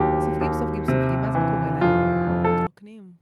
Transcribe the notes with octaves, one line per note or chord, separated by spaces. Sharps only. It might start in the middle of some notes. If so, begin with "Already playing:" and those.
Already playing: D#2 F#3 G4
D#2
C3
E3
F2 F4
F2
A4